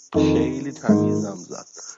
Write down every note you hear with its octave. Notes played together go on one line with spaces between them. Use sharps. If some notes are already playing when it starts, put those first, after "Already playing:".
F2 D#3
G#2 D#3